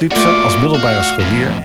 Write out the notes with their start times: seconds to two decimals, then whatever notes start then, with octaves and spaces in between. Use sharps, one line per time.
0.12 A3 A#3 F4 F#4 D5 D6
0.74 F#4 F5
1.20 F2 A2